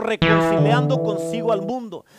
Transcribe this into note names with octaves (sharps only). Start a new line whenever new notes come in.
E3
D3
E3